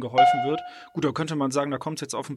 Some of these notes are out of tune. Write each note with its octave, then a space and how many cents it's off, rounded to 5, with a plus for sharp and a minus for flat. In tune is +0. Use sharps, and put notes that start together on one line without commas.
F5 +45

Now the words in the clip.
geholfen wird. Gut, da könnte man sagen, da kommt es jetzt auf ein